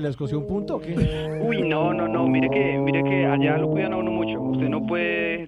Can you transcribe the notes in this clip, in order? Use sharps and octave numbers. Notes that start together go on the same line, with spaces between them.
G#3
D#3
D#3
A2
C3
C#3
D#3
A2
C3
A3
G#3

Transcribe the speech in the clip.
le escoció un punto o qué? Uy, no, no, no, mire que, mire que allá lo cuidan a uno mucho. Usted no puede,